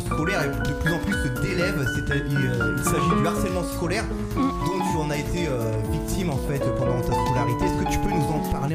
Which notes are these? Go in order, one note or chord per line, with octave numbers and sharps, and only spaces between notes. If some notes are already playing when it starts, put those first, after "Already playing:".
Already playing: F3
B3 D6
F#6
C#3 F6
B3 F#6
D4 G#6
B3 F#6
D3 F6
D3 F6
D3 F#6
D3 G#6
F#3 F#6
D3 F6
F3 D6
C#6
G#3 D6
C#4
C#4
A2
G#3
F3 C#6
D4 B5
G#5
F3 A5
A3
D4
A3
A2
F3
B3
A2 C#5
C#5
F3 B4
B3 A5
B5
A5
D3 B5
D3 A5
D3 G#5
A3 G#5
F#3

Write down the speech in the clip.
scolaires et de plus en plus d'élèves. Il, il s'agit du harcèlement scolaire dont tu en as été victime en fait pendant ta scolarité. Est-ce que tu peux nous en parler